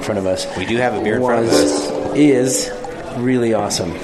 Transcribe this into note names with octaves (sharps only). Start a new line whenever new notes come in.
D4 F#4 G4 A4 C5 D5